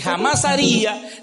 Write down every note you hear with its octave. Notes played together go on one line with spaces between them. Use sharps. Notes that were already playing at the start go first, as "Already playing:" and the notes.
C4 B4 C#5 D5 G5 C6
F4 G4 A4 F#5
G#2 C#3 F#5
F#3 F#5
E3 F#3 A#3 D4 F#4 A#4